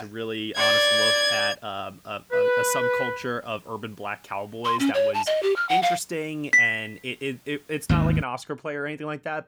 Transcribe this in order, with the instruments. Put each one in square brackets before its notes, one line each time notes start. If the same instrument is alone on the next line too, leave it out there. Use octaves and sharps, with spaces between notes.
[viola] D5 [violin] G#6
[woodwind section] B4
[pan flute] C6
C#4
C#5
A5
D#5
G4
F6
F#5
F5
[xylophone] B6
[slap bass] G#1 D#2